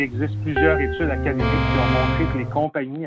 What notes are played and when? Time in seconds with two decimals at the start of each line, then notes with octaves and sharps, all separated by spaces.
0.13 G#2
0.56 D#2 G4
1.01 D#2 C3
1.40 C2 A2 G#3 A#3